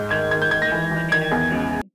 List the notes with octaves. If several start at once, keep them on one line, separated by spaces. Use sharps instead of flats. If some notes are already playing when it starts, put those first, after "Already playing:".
Already playing: G#2 G6
D#3 G#6
D#3 G#6
G6
D#3 G#6
A#6
E3
E3
D#3 G#6
E2
C#2